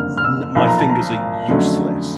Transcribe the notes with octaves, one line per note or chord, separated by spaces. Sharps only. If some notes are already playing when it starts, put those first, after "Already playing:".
Already playing: F#1 F2 D3 G3 A#3 F6
F6
E6
B1 A#2 F3 B5
A#5
A5
A#5
F2 D3 F#3 A3 C#4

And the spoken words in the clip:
n- my fingers are useless.